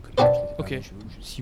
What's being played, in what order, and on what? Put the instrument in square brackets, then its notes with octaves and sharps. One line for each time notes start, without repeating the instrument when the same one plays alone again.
[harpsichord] D4 F#4 G4 B4 C5